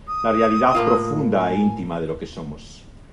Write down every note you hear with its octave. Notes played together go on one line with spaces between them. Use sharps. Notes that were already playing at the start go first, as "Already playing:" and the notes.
D#6
A2 A#3 F4
G#5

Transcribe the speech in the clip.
la realidad profunda e íntima de lo que somos.